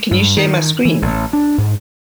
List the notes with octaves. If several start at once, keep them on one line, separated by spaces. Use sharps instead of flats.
G2
D#3
E3
A1
D4
G#2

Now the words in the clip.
can you share my screen?